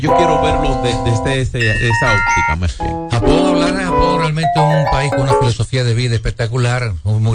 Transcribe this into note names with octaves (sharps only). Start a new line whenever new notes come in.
C4 B4 E5 F5
A6 A#6 E7 F7
A#5 A#6
F6 C7
G#5 A#5 C7 C#7
E3 G#5
C4 D4 F#4 G#4
D3 B4
F5
D5 G5 A5 B5
C#5 D#5 E5
D#5 E5 G5 G#5 B5
C#4 A#4 C#5 F#5 E6
G#4 B4 C#5 A5 C#6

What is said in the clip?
Yo quiero verlo de- desde ese- de esa óptica más bien. Japón, hablar de Japón realmente es un país con una filosofía de vida espectacular, muy